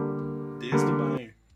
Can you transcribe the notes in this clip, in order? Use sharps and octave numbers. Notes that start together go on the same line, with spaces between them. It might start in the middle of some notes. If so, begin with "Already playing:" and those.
Already playing: D3 G3 A#3
D3 G3 A#3